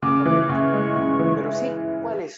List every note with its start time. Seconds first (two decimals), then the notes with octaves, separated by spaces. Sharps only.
0.03 C#3 D6
0.25 E3 D6
0.49 C#3 C#6
0.73 G#3
0.96 C#3
1.19 E3